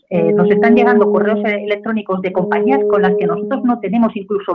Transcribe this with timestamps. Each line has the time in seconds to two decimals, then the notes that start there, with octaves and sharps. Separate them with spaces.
0.14 G#3
2.33 G#3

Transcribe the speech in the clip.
Eh, nos están llegando correos electrónicos de compañías con las que nosotros no tenemos, incluso